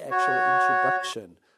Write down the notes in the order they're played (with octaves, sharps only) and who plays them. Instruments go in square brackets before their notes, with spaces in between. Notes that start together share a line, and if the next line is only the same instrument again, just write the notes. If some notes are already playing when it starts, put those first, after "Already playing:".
[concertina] F#4 C#5